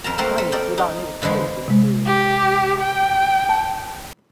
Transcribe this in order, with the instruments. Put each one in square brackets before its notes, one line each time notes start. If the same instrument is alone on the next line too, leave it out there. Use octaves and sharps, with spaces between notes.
[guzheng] F2 A#4 A5 A#5
A3 A#3 C4 F#4 A4 A#4
A3
A4 A#4 D5 D#5 G5
D#4
D3 E3 F3 G#3 D4
[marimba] C3 G#3
[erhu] G4
G5
[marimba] A5